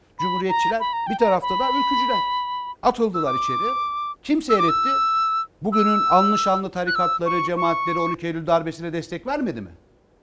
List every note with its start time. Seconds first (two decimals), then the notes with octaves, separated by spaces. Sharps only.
0.19 B5
0.49 A#5
0.80 B5
0.93 A#5
1.07 G5
1.19 A#5
1.42 B5
3.14 E6
3.25 D6
4.49 E6
4.58 D6
4.69 E6
5.72 E6
6.87 F#6
6.95 E6
7.25 C#6
7.57 C#6